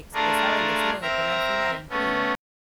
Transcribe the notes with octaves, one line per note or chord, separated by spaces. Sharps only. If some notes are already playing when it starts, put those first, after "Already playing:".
A3 D4 F4 G#4 A#4
C4 A#4 E5 A#5
A3 B3 C#4